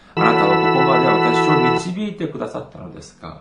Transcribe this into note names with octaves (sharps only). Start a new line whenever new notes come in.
E3 F#4 A4 B5 E6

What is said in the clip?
あなたはここまで私を導いてくださったのですか？